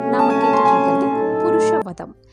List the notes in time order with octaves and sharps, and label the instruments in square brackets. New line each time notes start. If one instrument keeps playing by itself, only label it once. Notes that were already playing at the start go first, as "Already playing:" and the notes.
Already playing: [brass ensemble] C3 F#3 A3 C#4
[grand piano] A5
G#5
A5
C6
G#5
[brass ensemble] A2 F#3 A3 D#4 A4